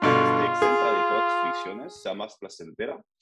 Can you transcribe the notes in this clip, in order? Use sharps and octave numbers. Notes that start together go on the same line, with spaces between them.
G2 B2 D3 F4
G#4